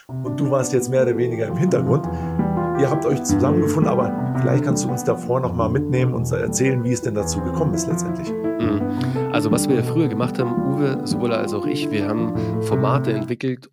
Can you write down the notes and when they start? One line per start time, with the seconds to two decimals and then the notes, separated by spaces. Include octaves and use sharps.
0.09 C3
0.26 D4
0.45 D4
0.62 B3
0.80 B3
0.98 A3
1.15 E3
1.32 G4
1.50 F3
1.68 C3
1.87 F3
2.03 E2
2.22 E2
2.39 G3
2.57 F4
2.75 G4
2.93 E4
3.10 B3
3.29 G2
3.46 A3
3.64 A3
3.82 G3
4.00 B3
4.18 C3
4.35 C3
4.54 D3
4.70 G3
4.89 B3
5.06 F3
5.24 B3
5.42 F2
5.60 D3
5.77 D3
5.95 B2
6.12 E2
6.31 A4
6.48 G3
6.66 B4
6.84 B4
7.03 E3
7.19 E2
7.38 C4
7.56 F3
7.74 E4
7.90 F3
8.08 E4
8.27 A3
8.44 E4
8.63 G2
8.80 B3
8.97 C3
9.16 A4
9.34 D3
9.51 G3
9.69 B2
9.86 A4
10.05 B3
10.22 G3
10.40 F4
10.57 G3
10.76 D3
10.94 B3
11.11 G3
11.28 F4
11.47 F4
11.64 D3
11.82 E4
12.00 D4
12.18 F3
12.35 A2
12.53 A3
12.71 C3
12.89 C3
13.06 E4